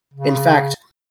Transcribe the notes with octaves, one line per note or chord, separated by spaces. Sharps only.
C#3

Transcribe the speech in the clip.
In fact,